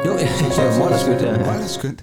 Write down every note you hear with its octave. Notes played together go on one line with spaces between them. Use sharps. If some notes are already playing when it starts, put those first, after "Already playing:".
Already playing: C#3 C#5
F#3 C4 F4
C#3
F#3 C4 F4
C#5
C#3 C5 D#5
F#3 C4 F4
C#3 C#5 F5
F#3 C4 F4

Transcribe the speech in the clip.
Jo, ja, så, så, mål er skønt, ja. Mål er skønt.